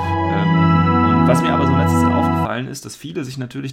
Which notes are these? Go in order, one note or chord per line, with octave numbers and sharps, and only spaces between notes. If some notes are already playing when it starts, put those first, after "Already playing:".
Already playing: F#2 E3 G#5 B5
F#2 G#5
B5
F#2
E6
B3
E3